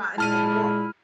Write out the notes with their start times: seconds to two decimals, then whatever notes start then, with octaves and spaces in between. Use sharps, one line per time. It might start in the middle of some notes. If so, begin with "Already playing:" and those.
0.18 A#2 G#3 E4 A5 F6 D#7